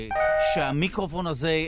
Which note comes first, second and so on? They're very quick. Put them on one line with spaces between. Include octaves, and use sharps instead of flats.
G5 D#5 F#5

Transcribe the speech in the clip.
שהמיקרופון הזה